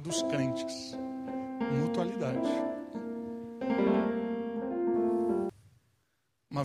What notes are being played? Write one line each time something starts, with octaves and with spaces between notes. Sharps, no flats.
E4
C4
C4
C4
A#3
C4
E4
D4
A#3
C4
A#3
G3
A3
A#3
A#3
C4
F4
A#3
A3
G3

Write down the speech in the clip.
dos crentes. Mutualidade. Uma